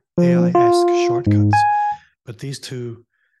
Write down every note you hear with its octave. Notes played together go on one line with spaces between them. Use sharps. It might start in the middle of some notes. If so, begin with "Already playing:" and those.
F3
F4
G#2
G#5